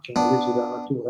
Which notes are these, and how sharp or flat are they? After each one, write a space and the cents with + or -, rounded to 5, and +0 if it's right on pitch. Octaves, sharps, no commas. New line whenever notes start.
B3 +0 D4 +0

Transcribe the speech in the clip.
che è una legge della natura,